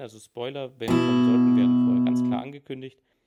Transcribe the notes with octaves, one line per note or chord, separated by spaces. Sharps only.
B2 E4